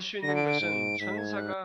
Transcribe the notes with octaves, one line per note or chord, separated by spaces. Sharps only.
D3 A#6
D7
D7
G#2
G#2 B6
G#6
F#6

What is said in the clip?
수 있는 것은 천사가